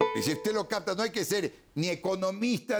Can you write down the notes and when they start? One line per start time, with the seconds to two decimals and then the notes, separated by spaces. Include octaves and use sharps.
0.01 A4 B4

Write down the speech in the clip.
Y si usted lo capta, no hay que ser ni economista,